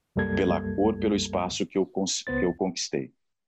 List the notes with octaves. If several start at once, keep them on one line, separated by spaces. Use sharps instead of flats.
C2 F#2 G3 A#3 A4 G#6
C#2 B3 C5 A6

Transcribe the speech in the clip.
pela cor, pelo espaço que eu, que eu conquistei